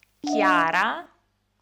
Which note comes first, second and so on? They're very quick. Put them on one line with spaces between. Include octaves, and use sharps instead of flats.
D4 F#5 E5 D#5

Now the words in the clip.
chiara